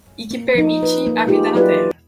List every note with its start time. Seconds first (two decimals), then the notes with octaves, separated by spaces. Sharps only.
0.31 A#3
0.55 F3 D#4
0.83 B4
1.07 A#3
1.27 D#4 F4 G4 G#4
1.55 F#3 E4 F4 G4 B4 D5